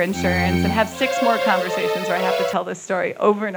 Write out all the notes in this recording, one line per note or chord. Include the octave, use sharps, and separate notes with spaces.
F2 G5 C#7
C5 C#5 F5
A4 D#5
B4 C#5 E5 F5